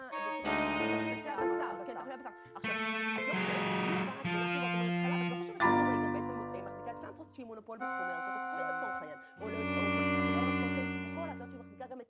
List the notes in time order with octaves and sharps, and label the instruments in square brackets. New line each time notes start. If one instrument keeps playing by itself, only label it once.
[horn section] D#4 C#5
[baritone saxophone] D2 [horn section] G#3 [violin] D#4 D#5
[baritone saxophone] A2
[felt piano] F4 A4
[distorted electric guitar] A3
C5
F#3 G#3
F3
[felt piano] G1 F4 A#5 B5 D6 A6
[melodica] C4 F#5
[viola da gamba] F#2 D4